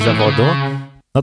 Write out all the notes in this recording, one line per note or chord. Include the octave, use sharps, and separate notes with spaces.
A3
E3
A2
B3
C#3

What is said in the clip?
zawodu, no